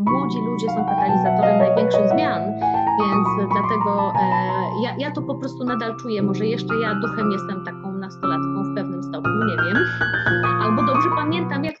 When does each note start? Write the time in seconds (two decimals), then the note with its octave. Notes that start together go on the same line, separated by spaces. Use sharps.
0.06 C3 D#3 F#3 B5 C#6
0.68 F5
0.78 F#5
0.88 G5
0.98 G#5
1.08 B2 F#3 G5 A5
1.25 E5 F#5
1.42 D#5 F5
1.60 C#5 D#5
1.77 B4 C#5
1.94 C#5 D#5
2.10 A2 E3 E5 F#5
2.61 F#5 G#5
2.74 G5 A5
2.87 G#5 A#5
3.00 C#6 D#6
3.12 A#2 F#3 C#6 D#6
3.25 B5 C#6
3.50 B5 C#6
3.63 C6 D6
3.80 A#5 C6
3.98 A5 B5
4.14 B2 F#3 G#5 A#5
4.31 A5 B5
4.49 A#5 C6
5.17 C3 E3
5.67 D6 E6
6.19 C3 D#3 F#3
6.69 D#6 F6
6.86 E6 F#6
7.03 D#6 F6
7.20 C3 F3 D6 E6
8.22 C#3 F3 D6 E6
9.24 A#2 F3 D#6 F6
9.41 E6 F#6
9.58 F6 G6
9.75 F#6 G#6
10.01 F#6 G#6
10.14 G6 A6
10.26 A#2 F3 F#6 G#6
10.43 C#6 D#6
10.60 C6 D6
10.78 C6 D6
10.94 C#6 D#6
11.11 B5 C#6
11.28 B2 F#3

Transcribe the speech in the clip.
młodzi ludzie są katalizatorem największych zmian, więc dlatego e, ja, ja to po prostu nadal czuję. Może jeszcze ja duchem jestem taką nastolatką w pewnym stopniu, nie wiem, albo dobrze pamiętam, jak